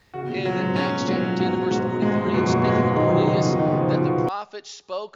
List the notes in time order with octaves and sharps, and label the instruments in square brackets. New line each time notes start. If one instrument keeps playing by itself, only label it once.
[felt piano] C#3 [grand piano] F#4
[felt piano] B2
A#2 C#3
[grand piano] F#3
[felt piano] G#2 B2
[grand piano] C#4
[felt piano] A#2
[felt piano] G#2 B2 [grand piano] F#3
[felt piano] G#2 B2 [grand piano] F#4
[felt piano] G#2 B2 [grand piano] F#4
[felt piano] G#2 [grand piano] G#3
[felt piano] F#2 A#2
[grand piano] B2
[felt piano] F#2 A#2
[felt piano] A#2 [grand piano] G#3
[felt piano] G#2
F3
[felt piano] D#3 F#3 [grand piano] D#4
[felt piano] F#3
C#3 F3
[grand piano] D#4
[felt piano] B2 D#3
[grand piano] D#4
[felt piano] C#3 F3
[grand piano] B2